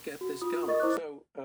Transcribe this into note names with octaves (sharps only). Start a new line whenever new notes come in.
F#4
F4 D#6
A#4 D#5 C#6 D#6 A6
E4 C5 D6 F#6